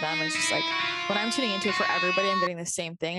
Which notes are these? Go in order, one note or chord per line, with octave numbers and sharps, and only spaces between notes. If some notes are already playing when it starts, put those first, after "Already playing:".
Already playing: D#4
E4
F#4
F4
F4
F#4